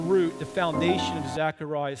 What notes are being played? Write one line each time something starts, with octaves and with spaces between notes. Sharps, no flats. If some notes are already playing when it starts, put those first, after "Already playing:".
Already playing: C#3 F#3 C4 D#4 C6
F#2 F3 C4 D#4 C6
F#5
A5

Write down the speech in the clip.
root, the foundation of Zechariah's